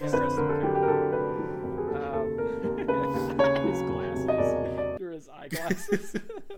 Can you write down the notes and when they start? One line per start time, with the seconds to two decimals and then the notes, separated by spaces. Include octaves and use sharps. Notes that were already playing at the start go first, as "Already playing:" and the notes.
Already playing: D3 C5
0.13 F2 B4
0.37 D3 A#4
0.49 A4
0.63 F#3 G4
0.75 G4
0.83 A#4
0.87 D3 A4
1.12 F1 B4
1.38 F#3
1.63 F2 G4
1.78 G#4
1.88 D#2 A4
2.13 D#2 A4
2.38 F1 A#4
2.63 D#2 A#4
2.88 C#3 B4
3.14 D#2
3.38 C#3 C#5
3.64 F#3
3.88 E1
4.14 C3
4.28 D#5
4.38 E1 D5
4.64 E1
4.78 D5